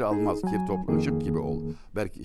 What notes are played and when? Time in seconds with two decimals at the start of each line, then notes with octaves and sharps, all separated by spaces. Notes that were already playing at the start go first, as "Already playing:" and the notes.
0.11 D#4 G#4
0.43 F#3 G#5
0.88 F2 D#3 A#3 G#4